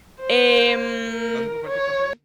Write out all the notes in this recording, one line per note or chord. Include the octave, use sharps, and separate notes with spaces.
C5
A#4
C#5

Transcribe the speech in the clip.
Em, ¿Vas a compartir pantalla?